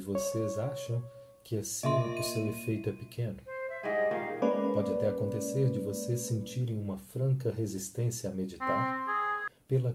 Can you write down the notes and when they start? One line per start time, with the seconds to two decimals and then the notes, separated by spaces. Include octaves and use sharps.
0.15 C#5
1.83 A#2 D#5 E5 C6
2.17 D#7
3.46 C5
3.69 E5
3.83 G#2 G3 G#4 D#5
4.11 A#2 D#3 F5
4.42 G#3 A#3 C#4 B4 D5
8.61 C4
9.08 G#4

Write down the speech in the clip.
vocês acham que assim o seu efeito é pequeno. Pode até acontecer de vocês sentirem uma franca resistência a meditar pela